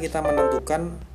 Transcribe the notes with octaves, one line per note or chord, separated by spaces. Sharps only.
D5
A4 C5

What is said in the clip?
kita menentukan